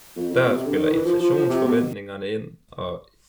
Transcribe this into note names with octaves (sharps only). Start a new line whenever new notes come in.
F2
F2
B2
C3
D3
D#3
E3
F3
F3
F3
C3
B2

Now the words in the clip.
der spiller inflationsforventningerne ind, og